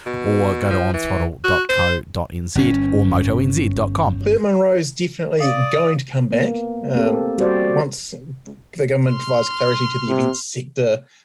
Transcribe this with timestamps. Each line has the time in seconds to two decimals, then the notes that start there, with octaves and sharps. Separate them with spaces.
0.06 B2
0.70 F3
0.94 E3
1.44 F#4
1.69 C5
2.55 G1 C#4
5.40 D5 F5 D#6
6.31 A#3 B3
6.94 A3 A#3 C4 G4 A4
7.38 G3 F#4 G4 C5 D5
9.09 C6 F6
10.08 C3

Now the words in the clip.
or go to onthrottle.co.nz or motonz.com. Burt Munro is definitely going to come back um, once the government provides clarity to the events sector.